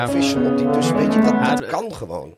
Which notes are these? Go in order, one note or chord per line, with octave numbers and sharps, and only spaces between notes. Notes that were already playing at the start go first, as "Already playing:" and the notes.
C#3 C#4
B3
D3
E3
G#3 C#4
A3
B3